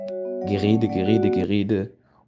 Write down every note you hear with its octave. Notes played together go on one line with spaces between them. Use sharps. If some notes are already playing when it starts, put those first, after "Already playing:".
Already playing: G3 C#5 E5
F#4
B3
F#3 D5 F#5
C#4
A3
G3 D5 F#5
F#4
B3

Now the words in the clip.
Gerede, Gerede, Gerede,